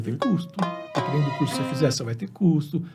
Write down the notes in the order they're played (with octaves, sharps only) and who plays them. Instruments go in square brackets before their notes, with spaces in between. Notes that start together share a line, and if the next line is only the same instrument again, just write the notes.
[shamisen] C#5
[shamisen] E3 F4 [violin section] D#5
[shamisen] F3 F#3 E4 [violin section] D#5 F5 B5
[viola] C4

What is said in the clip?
vai ter uhum. custo. Dependendo do curso que você fizer, você vai ter custo.